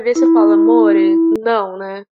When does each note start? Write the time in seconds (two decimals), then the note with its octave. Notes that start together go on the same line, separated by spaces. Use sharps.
0.15 E4